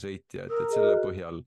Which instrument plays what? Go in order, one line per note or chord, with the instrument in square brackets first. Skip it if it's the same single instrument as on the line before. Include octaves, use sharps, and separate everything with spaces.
[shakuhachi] A#4 [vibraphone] D#6 E6
[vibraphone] G#4 D#5
F#4